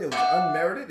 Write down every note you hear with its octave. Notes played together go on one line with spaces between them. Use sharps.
D5 E5 F#5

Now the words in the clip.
It was unmerited.